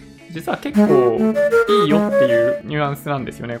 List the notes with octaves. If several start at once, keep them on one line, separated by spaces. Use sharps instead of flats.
G#3
F#4
A3
D5
A#4
G#4
G#3
C#5
D5